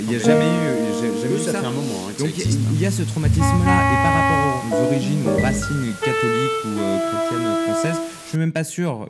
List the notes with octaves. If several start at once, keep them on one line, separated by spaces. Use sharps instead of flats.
A#3 D#4
A2
E2 A2
C#4
C#4
D4 B4 E5
G3
D#3 A#3 G4 A#4 C#5 D5
A1 G2 G#3 B6
F6
A4
E4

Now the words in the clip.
Il n'y a jamais eu, jamais eu ça. ça. fait un moment. Hein, Donc il y, a ce traumatisme-là, et par rapport aux origines ou aux racines catholiques ou chrétiennes françaises, je suis même pas sûr.